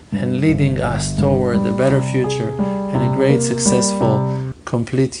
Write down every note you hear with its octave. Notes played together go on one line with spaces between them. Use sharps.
G2
G1
G1
G2
G3
C3
G#4
G3
C3
A#3
G3
C3